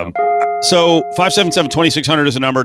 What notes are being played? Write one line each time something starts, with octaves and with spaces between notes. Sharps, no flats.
G#4 F5